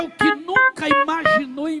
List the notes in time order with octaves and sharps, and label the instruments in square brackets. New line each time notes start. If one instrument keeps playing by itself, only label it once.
[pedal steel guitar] G#4
C5
C#5
D#5